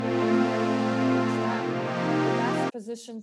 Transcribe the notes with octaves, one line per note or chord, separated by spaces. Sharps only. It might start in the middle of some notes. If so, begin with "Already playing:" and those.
Already playing: A#2 A3 C4 F4
C3 F3 A#3 D#4 G4